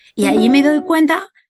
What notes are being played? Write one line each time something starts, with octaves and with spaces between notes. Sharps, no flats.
C#4
D4
F#4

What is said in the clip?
Y ahí me doy cuenta